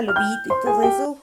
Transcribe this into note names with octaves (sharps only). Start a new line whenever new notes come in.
F6
G5 G6
C5 C6
G#4 G#5
G4 G5